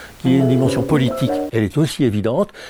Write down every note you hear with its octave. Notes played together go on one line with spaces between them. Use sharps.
F3 F#7
F4 G#4 A4 E5
C3 C#4 B4 C5
A#3 C4 B4
C5 E5 E6
D4 A#4 C#5 D#5 F#5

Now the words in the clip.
Qu'il y ait une dimension politique, elle est aussi évidente,